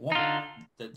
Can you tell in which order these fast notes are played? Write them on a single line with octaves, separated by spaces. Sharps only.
D#4 F4 D3